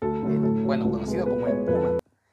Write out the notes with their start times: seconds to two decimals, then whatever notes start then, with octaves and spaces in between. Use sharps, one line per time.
0.02 D2 A4
0.22 D3 F#3 A3
0.43 A2 A4
0.64 F#3 A3
0.85 C#2
1.05 B2 G#3 B3
1.26 B2 B4
1.47 G#3 B3 C#5
1.68 F2 B4
1.75 A4
1.83 B4